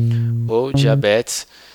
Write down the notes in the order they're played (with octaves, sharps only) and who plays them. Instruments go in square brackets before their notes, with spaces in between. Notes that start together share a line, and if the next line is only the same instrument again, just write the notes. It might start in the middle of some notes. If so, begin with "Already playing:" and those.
Already playing: [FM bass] A#2
C#3